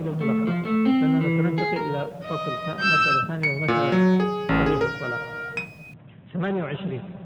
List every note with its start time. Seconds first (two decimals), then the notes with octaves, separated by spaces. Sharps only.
0.21 A3
0.47 F3
0.65 A3
0.85 C4
1.21 E3
1.58 G#4
1.76 A#4
2.24 D#5
2.80 E6 G6
3.43 C#7
3.68 A#2
3.92 F#3
4.20 G#4
4.49 A1
4.66 G#4
4.81 A#4
5.57 D#7